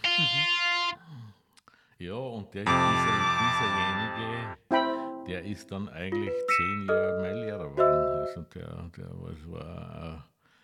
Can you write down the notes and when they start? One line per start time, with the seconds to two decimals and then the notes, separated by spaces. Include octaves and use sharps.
0.05 F4
2.66 F2 C3 A5 D6
4.71 C4 E4 G5 B5
6.12 F4
6.27 B4
6.48 E6 A#6 B6 C#7 D#7 E7
6.88 A4 D#5 D#6 F6
7.77 F#4 C5 D#5 E5 E6